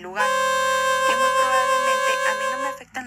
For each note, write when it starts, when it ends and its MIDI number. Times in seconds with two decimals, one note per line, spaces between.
0.20 2.75 72
0.20 2.75 73